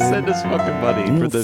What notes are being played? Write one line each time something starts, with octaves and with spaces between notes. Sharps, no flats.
F#2 F#5
F3
F5
F#2
E5
D3
F#2 E5